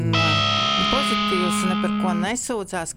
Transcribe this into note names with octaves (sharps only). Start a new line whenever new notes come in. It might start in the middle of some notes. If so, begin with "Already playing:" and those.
G#3 E5